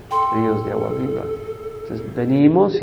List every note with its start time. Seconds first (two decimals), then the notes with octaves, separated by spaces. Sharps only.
0.11 A4 G5 C6